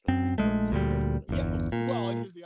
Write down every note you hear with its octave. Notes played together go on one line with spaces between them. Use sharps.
F#2 C4
A#1 F2 G#3 A3
D2 A#2 G3
G1 E2
A#2